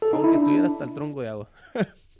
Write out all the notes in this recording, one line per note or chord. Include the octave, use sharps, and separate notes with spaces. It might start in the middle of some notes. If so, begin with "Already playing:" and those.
A4
D#4
E4
D4